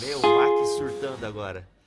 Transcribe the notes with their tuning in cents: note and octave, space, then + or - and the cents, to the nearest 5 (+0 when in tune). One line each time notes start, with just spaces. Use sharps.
F4 +0 G#4 +0